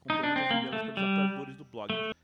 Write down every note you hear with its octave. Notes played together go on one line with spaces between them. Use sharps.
D#4
D4
C4
A#3
A3
G3
A3